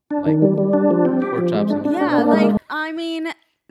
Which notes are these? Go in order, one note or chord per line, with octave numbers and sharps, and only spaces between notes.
D4
D#3
G3
G3
D4
F3
C4
G4
F3
G#3
D4
D4
D4
A#3
G#3